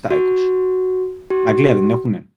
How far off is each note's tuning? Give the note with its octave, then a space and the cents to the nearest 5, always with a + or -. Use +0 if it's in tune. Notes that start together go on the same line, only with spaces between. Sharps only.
F#4 +5
F#4 +40